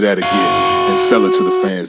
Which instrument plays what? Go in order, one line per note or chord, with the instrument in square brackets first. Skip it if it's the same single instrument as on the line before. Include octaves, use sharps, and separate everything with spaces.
[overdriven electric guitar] F#4 F5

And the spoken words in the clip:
that again and sell it to the fans.